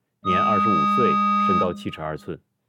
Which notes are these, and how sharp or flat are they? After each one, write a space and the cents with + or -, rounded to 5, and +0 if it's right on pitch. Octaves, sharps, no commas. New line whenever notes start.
G#3 -40 D#6 +0